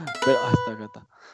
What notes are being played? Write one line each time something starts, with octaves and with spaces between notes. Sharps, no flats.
F5
E5
B4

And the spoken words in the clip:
pero hasta acá